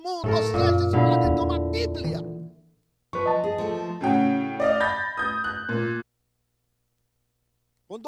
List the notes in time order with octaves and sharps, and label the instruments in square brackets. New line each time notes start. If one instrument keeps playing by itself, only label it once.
[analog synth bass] A2 [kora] A3 A4 A#4
[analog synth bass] F#2 [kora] A#2
[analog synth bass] B2 [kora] D3 E4 F5
[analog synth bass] E2
E3
[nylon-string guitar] F3 [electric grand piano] B4 C#6
[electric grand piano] D#5 A5
[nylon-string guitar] G#4
F3 A3
[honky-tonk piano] A2 C#3 C#4 F#4 G5
D5 D#5 F5
B5 G6 A6 A#6
D#6 G6
F#6
A#2